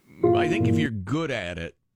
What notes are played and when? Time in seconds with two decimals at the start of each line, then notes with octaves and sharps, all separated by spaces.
0.23 A#2 F4
0.48 E4
0.60 A#2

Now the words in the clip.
I think if you're good at it,